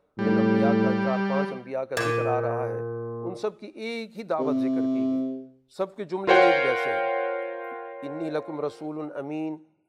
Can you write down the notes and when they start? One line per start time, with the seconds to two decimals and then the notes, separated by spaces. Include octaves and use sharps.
0.19 A2 G3
1.97 A#2
4.39 C3
6.27 F4 A#4 C5 C#5 F#5 G5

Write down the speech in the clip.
جن انبیاء کا چار پانچ انبیاء کا ذکر آ رہا ہے، ان سب کی ایک ہی دعوت ذکر کی گئی۔ سب کے جملے ایک جیسے ہیں۔ انی لکم رسول امین،